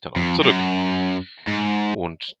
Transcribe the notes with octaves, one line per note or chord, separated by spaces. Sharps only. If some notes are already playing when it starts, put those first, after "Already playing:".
F2
F#2
G#2